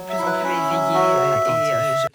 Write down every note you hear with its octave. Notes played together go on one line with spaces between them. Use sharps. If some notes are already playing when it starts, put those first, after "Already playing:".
Already playing: F#3
E5
E4
B4
C#4 E5
F#3
F#4